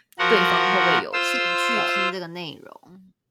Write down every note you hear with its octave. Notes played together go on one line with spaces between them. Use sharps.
F3 F#4 A#4 F#5
F4 C5 E6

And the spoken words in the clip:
对方会不会有兴趣听这个内容。